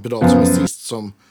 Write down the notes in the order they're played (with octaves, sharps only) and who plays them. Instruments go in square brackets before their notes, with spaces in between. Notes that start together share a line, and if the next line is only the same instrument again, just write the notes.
[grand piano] F#2 F3 B3